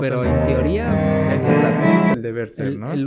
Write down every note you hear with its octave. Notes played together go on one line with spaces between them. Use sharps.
D#2
G2 C3 D#3
B2 D3 E3 G3 G#3 A#3
F3 F#3 G#3 E4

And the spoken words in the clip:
Pero en teoría... Ese, es el deber ser, ¿no?